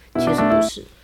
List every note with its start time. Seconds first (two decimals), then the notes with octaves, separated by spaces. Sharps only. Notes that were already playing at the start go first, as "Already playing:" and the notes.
0.15 B2 E4
0.27 D4
0.38 A3 D4
0.50 E4